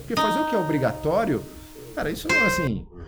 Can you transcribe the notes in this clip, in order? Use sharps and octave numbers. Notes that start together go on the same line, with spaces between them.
D#4
C5